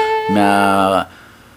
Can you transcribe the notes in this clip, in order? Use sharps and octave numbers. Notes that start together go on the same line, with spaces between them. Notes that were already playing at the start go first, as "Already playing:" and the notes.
Already playing: A4